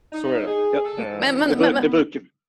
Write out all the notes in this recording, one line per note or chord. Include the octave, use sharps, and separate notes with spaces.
D#4
G#4
A4
E3
B3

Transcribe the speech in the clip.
Så är det. Ja. Eh, Men, men, det, men, det, brukar,